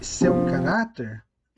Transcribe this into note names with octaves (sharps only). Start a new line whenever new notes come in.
C3 F3 C4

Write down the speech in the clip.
seu caráter